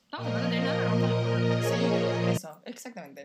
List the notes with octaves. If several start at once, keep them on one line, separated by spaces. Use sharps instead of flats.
A#2 F3 A#4 D#5
A#4 D#5
G#4 C#5
A#2 F3 A#4 D#5